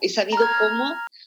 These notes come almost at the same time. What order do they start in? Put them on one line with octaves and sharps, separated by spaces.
A#5 F6 G#6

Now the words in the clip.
he sabido cómo